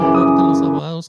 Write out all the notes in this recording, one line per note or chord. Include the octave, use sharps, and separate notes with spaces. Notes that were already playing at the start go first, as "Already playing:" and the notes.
Already playing: F#2 C#3 E3 D6
D#6